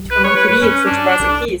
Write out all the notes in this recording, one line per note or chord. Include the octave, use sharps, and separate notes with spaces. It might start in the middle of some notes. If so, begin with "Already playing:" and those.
B4
C#5
B4
B4
C#4
D4
D4
D4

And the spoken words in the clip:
tipo, não queria que você tivesse aqui,